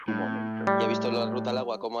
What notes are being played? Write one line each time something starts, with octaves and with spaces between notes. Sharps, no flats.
A2
G3